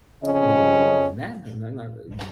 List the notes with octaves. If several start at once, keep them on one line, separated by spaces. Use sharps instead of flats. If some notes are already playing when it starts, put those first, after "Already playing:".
F2 C#3 C#4 D#5